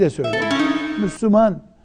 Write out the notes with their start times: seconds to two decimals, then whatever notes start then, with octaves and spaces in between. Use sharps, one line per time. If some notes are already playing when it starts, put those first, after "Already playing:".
0.24 E5
0.33 A4
0.42 E4
0.50 C#4
0.59 D#4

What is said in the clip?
de söylemiş oluyor. Müslüman